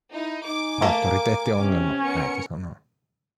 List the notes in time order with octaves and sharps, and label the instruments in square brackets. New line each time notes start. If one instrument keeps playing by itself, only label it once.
[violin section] D#4 [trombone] E4
[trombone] D#4 [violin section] G#5 D6
[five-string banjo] A3 A#3 [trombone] A#4
[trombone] C3 [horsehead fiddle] C#4
[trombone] B3 [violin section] A#4 C#7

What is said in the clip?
Auktoriteettiongelma, äiti sanoo.